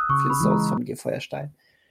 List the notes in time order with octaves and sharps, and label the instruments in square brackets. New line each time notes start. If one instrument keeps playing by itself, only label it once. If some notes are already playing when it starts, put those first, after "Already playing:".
Already playing: [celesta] D#6 E6 F#6
[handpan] C#3 [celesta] C#6
[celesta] B5
[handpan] E3 G#3
[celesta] A#5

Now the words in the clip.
Flintstones Familie Feuerstein.